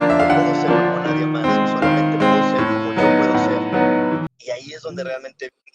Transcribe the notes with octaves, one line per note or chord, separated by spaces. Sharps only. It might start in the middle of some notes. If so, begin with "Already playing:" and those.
Already playing: D3 F3 A#3 D4 F4
E5
F5
D3 F#5
F3 A#3 D4 F4
D#3
G#3 C4
D#3 F5
G#3 C4
A2
F#3 B3 D#4
A2 F#5
F#3 B3 D#4
E3